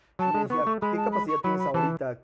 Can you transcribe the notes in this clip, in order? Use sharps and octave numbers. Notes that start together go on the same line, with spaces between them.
F#3 A5
G#3
B3 C#6
A3
G#3 B5
A5
B5
C#6
F#3 B5
B5
E3 A5